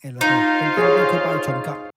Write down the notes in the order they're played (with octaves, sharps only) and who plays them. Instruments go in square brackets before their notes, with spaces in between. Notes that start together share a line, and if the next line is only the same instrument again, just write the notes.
[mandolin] D#4 [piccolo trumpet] F4 [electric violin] C5 F5
[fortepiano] G#4 C#5